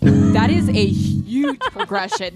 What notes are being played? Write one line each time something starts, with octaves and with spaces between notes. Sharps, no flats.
F#1 G#2 C#3